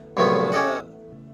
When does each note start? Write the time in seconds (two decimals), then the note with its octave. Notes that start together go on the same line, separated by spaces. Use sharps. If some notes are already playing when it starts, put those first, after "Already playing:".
0.17 C2 A2 F3 F#3 A3 B3
0.52 C#4 G4 A4 D#5 F#5